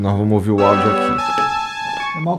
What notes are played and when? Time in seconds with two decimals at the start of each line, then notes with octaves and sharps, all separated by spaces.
0.58 G3 B3 C#5 E6
1.18 G#5 A5
2.00 C#6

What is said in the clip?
nós vamos ouvir o áudio aqui. É mal